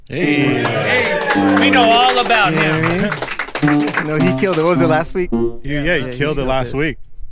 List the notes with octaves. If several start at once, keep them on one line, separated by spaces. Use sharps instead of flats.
D3
G2
D3
C3
C3
A#2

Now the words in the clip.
Hey. Hey, we know all about You him. what I mean? you he killed it. What was it last week? Yeah, yeah, he killed it last week.